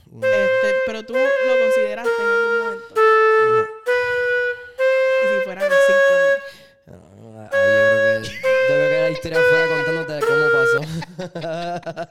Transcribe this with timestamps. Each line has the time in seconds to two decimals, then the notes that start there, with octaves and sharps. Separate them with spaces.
0.22 C5
1.13 C5
1.25 C#5
1.36 C5
2.04 A#4
2.96 A4
3.87 B4
4.79 C5
5.60 D5
5.70 C#5
7.52 C#5
8.44 C5
9.34 B4
10.21 A4
10.26 A#4